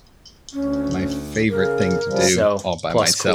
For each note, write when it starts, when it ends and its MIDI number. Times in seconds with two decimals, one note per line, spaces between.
0.53 1.42 38
0.53 1.17 61
1.50 1.98 49
1.50 2.25 70
2.08 2.26 49
2.08 2.26 53
2.08 2.26 55